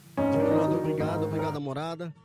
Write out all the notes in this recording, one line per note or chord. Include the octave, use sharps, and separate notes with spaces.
G#2 C#4
D#3
D4
D#3 D#4
F#3
D#3
G#2
D#3
D#3
A#4